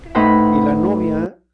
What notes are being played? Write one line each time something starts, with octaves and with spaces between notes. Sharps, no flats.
A2 D#4 B4 C5 F#5 B5